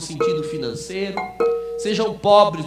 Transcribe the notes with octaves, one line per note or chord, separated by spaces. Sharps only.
A#4
F#5
A#4